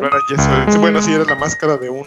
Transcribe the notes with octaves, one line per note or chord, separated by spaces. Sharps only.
D#6
C#2
G#3
A#6